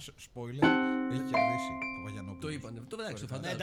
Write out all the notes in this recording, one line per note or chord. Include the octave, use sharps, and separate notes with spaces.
C4 D#4 G4 F#5
E5 F5 C6 D7
D7